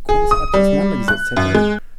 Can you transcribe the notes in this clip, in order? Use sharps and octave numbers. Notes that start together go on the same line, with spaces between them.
G#4
D#6
G3
F#6
F#2
G#3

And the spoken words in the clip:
großartig auseinandergesetzt hätte,